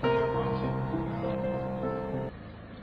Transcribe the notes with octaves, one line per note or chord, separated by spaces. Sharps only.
C3 A#4
C2
C3
E3
C2 C5
C5
C2
C3 A4
C3